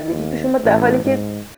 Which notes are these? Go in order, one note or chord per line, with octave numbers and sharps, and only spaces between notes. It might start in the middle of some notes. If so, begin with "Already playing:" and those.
D#2
A1
G#2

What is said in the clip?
میگی پیش اومد در حالی که